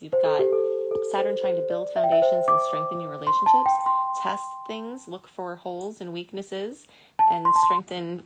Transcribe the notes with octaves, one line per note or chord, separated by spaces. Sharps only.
C5
A4
G4
A4
A4
C5
C5
D5
E5
G5
E5
C5
D6
C6
A5
G5
C6
A5
C6
A5
C6